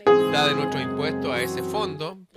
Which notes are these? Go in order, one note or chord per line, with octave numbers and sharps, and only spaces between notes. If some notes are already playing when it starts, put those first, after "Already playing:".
G#2 E3 C4 G#4
F#2 C#3 G#3 C4
F#2 E3 C4 F#4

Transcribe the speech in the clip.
da de nuestros impuestos a ese fondo,